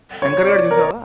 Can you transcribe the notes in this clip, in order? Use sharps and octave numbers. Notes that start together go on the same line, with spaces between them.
C#5
D5
A#4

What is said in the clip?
Shankar garu చూసావా?